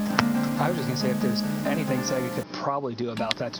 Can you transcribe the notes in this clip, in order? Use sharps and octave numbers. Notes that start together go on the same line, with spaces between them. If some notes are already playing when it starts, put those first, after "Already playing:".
Already playing: G#3 D4
D3 C4
A#3
D3 C4
D3
D3
G#3
G#3
D3
G#3 C4
C3
D4
F3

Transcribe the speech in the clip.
I was just gonna say if there's anything Sega could probably do about that to